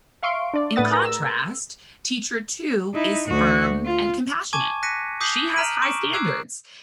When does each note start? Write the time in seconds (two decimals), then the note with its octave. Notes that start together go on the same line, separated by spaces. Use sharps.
0.23 E5 F5 C6 C#6 D7
0.54 D4 D5
0.76 A2 A3 B4 F#5 D#6 A6
0.91 G#4 A#4 A#5 A#6
1.05 E6
2.94 D#4 E4
3.28 D2 F#4
3.86 F4
4.53 G#5 A5 C#6 D6 G#6 D#7
4.83 F#6 A#6 B6 C#7 D#7
5.20 D6 D#6 G6 B6 C7
5.56 A#5 F6 B6 D7 D#7 F#7
5.82 C#6 D6 D7 E7
6.13 D6 E6 F#6 G#6 C7